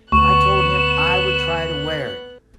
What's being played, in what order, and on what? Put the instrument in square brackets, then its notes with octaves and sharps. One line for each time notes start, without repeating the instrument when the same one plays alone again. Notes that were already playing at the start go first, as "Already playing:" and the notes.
[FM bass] D2 [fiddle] B3 F#6 [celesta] C#6 [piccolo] E7